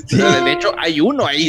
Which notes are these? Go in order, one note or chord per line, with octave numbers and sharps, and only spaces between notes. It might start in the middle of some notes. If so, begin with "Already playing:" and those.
F4